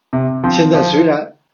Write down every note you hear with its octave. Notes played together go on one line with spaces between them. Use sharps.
C3
F3 C4
F3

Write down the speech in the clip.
现在虽然